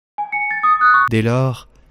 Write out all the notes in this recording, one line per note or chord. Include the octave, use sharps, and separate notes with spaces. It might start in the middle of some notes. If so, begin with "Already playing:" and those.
G#5
C#7
A6
D#6
F#6
C#6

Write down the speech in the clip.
Dès lors,